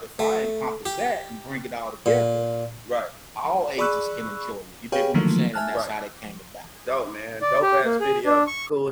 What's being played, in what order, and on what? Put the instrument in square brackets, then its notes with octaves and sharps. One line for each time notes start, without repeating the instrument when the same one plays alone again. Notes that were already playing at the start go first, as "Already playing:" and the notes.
[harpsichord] A3
G4
A#2
[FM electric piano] G#4 D5 B5 C#6 E6 F#6
G4 G#4 B4 C#5 F5 G5
D3 D#3 F3 F#3 A3 A#3
E5 G#5 A5 F6 F#6
[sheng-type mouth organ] D5
G4
A#3
G#4
D4
C#6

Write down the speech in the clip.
if I encompass that and bring it all together, Right. all ages can enjoy it. You dig what I'm saying? And that's Right. how that came about. Dope, man. Dope ass video. Cool.